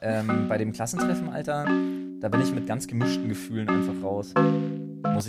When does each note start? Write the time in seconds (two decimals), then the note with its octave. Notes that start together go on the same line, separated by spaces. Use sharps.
0.29 F#3 B3 F#4
0.97 F#3 B3 F#4
1.65 F#3 C#4 F#4
2.33 F#3 C#4 F#4
3.01 F#3 C#4 F#4
3.68 F#3 C#4 F#4
4.36 D#3 G#3 C#4 F#4 B4
5.04 D#3 G#3